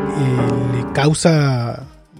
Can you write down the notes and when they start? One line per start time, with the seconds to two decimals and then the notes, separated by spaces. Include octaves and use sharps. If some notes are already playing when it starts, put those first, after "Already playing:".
Already playing: D2 C#3 G3
0.37 E2 C#3 G3 C#4